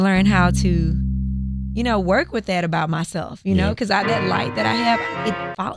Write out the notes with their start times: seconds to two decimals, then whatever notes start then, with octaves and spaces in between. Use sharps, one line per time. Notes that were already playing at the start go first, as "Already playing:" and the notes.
0.15 C2 G3
4.00 G#2 B2 D3 D#3
4.54 D#4 E4 A#4 C5 A#5
5.13 F2 C#3 F3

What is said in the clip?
learn how to, you know, work with that about myself. You know, because I that light that I have, it follow,